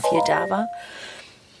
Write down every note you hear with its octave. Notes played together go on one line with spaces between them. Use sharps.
B4 C#5 D#5 G#5 A5 C6
D#5 F5 A#5 B5
G4 D5 A#6
F5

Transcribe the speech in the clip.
viel da war.